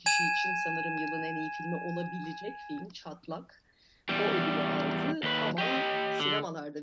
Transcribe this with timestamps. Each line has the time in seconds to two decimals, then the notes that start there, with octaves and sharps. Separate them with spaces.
0.06 G#5 G#6 D#7 E7
4.09 E2 G3
5.23 D#2 B4
5.58 G4 D#5
6.20 D3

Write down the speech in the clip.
kişi için sanırım yılın en iyi filmi olabilecek film Çatlak o ödülü aldı ama sinemalarda